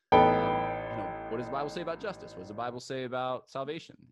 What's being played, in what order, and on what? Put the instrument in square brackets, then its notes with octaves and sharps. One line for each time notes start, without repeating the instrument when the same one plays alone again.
[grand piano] A1 B3 D#4 A4 G5 B5